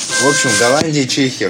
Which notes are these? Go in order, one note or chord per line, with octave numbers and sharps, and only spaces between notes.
C5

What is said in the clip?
В общем, Голландия Чехия.